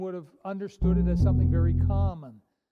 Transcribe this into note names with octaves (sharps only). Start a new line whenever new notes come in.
B1 F3
F#1 F2 C3 B3